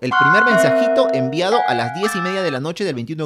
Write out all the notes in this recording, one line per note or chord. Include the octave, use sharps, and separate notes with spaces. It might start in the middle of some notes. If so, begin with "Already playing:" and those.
F#5 C6 C#6 F6 F#6
C4 A#4 E5
F5 F#5 G#5
D6 E6 G6 A6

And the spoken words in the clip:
El primer mensajito enviado a las 10 y media de la noche del 21 de